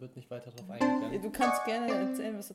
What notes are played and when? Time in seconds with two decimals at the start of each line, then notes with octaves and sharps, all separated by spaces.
0.81 C4 D4 C5 A5
1.41 D5 D#5 F#5 G#5 C#6
1.88 C4 D5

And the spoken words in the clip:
wird nicht weiter drauf Ja, eingegangen. du kannst gerne erzählen, was da